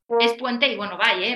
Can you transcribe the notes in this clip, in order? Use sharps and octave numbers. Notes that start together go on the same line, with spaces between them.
A#3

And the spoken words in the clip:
es puente y bueno, vaya, ¿eh?